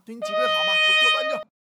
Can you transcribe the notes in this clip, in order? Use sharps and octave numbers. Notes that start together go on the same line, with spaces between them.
D#5